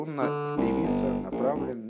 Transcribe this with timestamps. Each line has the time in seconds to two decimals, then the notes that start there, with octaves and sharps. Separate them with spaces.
0.22 D3
0.57 C2
0.84 G1
1.32 A#1
1.55 C2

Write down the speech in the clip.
он на, стремится, направлен